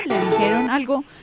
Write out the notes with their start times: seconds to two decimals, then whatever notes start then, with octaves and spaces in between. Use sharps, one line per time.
0.10 A2 E3 A3 G4
0.21 A4
0.32 A4
0.43 B4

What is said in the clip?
¿Le dijeron algo